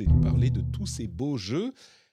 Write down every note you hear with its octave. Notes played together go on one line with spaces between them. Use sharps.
D#2 B2